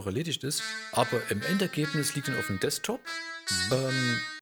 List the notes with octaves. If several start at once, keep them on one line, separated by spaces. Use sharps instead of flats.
A3
A3
C4
C#4
D#4
E4
F#4
D#4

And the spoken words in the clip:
auch erledigt ist. Aber im Endergebnis liegt dann auf dem Desktop mhm. ähm,